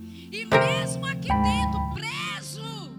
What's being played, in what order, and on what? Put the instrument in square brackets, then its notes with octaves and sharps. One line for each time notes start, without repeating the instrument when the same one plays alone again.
[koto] C3 C4 A#4
[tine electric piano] D2 G5 B5 [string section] G#2